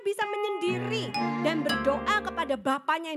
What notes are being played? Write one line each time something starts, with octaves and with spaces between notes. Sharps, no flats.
G#4
B2
D3 A#3 F4 G#5
D2 A#3 G4 C5 E6 G#6 F#7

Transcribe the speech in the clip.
bisa menyendiri dan berdoa kepada Bapaknya